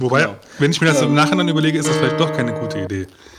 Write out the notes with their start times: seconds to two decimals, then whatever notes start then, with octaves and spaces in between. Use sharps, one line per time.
0.88 D4 G4
1.85 D#3 A4 C#5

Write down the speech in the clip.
Wobei, Genau. wenn ich mir das Ähm. im Nachhinein überlege, ist das vielleicht doch keine gute Idee.